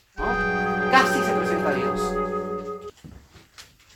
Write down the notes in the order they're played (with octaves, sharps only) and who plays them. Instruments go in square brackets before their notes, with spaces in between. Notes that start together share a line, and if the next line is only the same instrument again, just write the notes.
[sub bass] D#1 [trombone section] G2 F#3 [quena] G#4 [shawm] G5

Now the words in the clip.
¿no? Casi se presenta Dios.